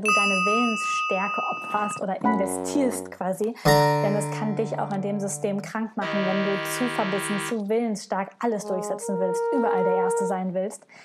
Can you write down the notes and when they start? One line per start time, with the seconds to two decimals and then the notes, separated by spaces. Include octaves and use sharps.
0.05 D#6 E7
2.24 F#2 C#4 F#5 B5
3.66 D3 A#5
6.01 D#3 E4 G4 D#5
8.62 G#3
9.01 A#4